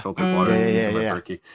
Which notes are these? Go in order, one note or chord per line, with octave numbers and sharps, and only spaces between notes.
F#3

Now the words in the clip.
filtered water. Yeah, yeah, using yeah, yeah.